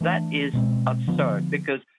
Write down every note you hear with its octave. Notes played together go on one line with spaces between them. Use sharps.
E3 A3 D4
B2 G#3 C4
D3 F3 B3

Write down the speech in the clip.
That is absurd because